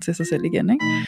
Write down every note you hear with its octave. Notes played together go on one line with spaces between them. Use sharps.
F4 A#6
B2 E3 A3 D#4 B5